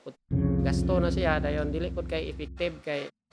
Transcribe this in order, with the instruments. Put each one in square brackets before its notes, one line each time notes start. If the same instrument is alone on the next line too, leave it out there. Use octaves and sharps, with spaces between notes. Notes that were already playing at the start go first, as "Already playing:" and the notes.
[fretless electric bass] C2 F2 C#3